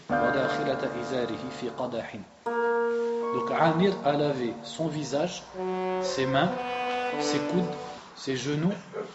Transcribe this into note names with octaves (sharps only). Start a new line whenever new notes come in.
D2 B3 D5 F5 G6
A#3
C#6
F#3
C5
B3
D3
B3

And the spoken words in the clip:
وداخلة إزاره في قدح Donc Amir a lavé son visage, ses mains, ses coudes, ses genoux,